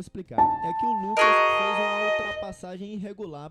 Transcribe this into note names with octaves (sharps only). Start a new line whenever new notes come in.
A5
F#4 G#4 A#4 D#5